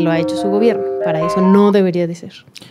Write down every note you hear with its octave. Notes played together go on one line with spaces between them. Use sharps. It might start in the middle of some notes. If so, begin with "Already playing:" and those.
Already playing: D#4 A#5
C5
F5
G4
G4
D#5
C6
A#5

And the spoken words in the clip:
lo ha hecho su gobierno. Para eso no debería de ser.